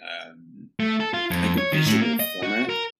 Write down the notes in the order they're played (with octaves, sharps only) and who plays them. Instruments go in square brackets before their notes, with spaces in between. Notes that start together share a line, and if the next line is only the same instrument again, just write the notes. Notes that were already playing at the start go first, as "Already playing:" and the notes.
[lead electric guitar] A3
A4
F4
F2
C#5
D#3
A2
A#3
D#5
F#4
A#4